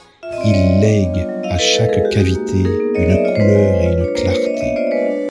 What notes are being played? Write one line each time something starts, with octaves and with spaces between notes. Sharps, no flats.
F4 E5
D#5
C4 D5
G3 C#5 D#5
G3
D4
B3
F4
F#3
E4 D#5 F5
B3 A4 B4
G#3 A4 B4
G#3 G#4 A#4
F#4 G4
D#4 G4
A#3
A#3
D#4 G#4 A#4
B3
F#3 C#5 D#5
F#3 D5 E5
F4 C#5 D#5
C5
C4 B4 C#5
G#3
G#3
F4
D4 C#5
A#3 A#4 C5
A#3 B4 C#5
D4 C#5 D#5
E5
B3 C#5 D#5
F4 C5 D5
D5
G#3 B4 C#5
D4